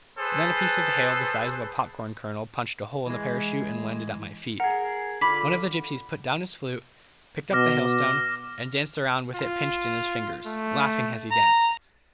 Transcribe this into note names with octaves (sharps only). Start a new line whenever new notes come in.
G#4 A4 B4 C5
E3 G#3
G#4 A#4 F#5
D3 F4 B5 D6 B6
B2 D6 F6 A#6
F4
A3
A#5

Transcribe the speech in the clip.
Then a piece of hail the size of a popcorn kernel punched a hole in the parachute and landed at my feet. One of the gypsies put down his flute, picked up the hailstone, and danced around with it pinched in his fingers, laughing as he danced.